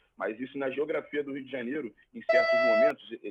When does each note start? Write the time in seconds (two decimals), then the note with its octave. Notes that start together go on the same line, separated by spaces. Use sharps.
2.30 E5